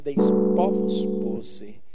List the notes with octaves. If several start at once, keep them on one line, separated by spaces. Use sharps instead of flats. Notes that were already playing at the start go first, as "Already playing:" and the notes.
G3 A3 D4 F#4 A4 B4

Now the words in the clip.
dei povos por você.